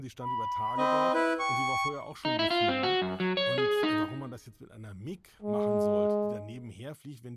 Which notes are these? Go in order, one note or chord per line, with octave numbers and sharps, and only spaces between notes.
B5
C4 D#5
E4 B4
G5 C#6
D#4
E4
F4
C4
F#4
F#2
F#3
C#5
G#4
D#4
G#3